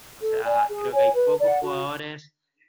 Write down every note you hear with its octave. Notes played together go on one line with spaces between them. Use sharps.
A4
D5 G#5
G#4
C#5 G#5
B4
D5 F#5
F#4